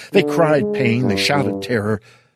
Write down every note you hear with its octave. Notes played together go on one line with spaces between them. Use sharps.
D3
G#3
G2
G2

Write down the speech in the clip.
They cried pain, they shouted terror,